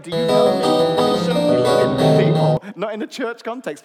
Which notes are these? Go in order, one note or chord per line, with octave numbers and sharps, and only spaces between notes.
E3
G#3 B3 E4
F#3
B3 D#4 G4
E3
G#3 B3 D#4
F3
A#3 D4
B2
G#3 C#4 F#4 B4
C2
C3 D#3 F#3 A3
A#1
D#3